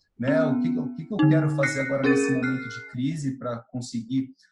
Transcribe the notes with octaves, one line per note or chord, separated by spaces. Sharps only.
B3 C#4
D3 D#4
F#6 A#6 C7 C#7
C#4 G#4 A#4 A6 D#7
F6 F#6 C7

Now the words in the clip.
né? O que, o que eu quero fazer agora nesse momento de crise para conseguir